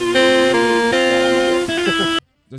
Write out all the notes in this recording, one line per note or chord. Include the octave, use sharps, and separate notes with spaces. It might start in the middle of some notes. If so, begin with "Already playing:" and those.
Already playing: F4
C4
A#3
C4 F4
E4
F4
E4